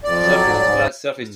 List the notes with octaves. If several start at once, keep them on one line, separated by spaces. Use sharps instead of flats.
F2 D5
F#3
G#2
G#2